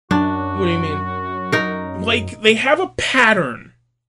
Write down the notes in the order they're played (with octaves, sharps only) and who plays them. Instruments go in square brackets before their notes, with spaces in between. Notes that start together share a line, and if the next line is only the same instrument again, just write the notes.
[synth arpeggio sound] F#2 [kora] D4 [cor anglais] F#4
[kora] D#4 A#4